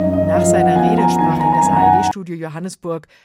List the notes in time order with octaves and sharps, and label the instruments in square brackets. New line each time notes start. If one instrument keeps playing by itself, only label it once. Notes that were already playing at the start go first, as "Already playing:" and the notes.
Already playing: [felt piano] F#2 D#4 [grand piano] D#5
[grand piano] D#5
[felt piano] F3 [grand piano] F5
[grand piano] F#5
[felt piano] B3 [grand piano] G#5
[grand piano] A#5
[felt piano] D#3 [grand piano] G#5
[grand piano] A#5
A#5
[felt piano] F#2 [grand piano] G#5
[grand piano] F#5
G#5